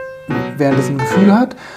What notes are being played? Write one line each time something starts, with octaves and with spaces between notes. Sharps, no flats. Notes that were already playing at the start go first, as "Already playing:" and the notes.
Already playing: C5
B2 F#3
B2 F#3
A4
A2 F#3 B4